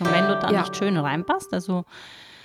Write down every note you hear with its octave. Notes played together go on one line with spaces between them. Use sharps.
A2 D3 E3 F#3 G4 E5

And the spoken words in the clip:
Und wenn du da Ja. nicht schön reinpasst, also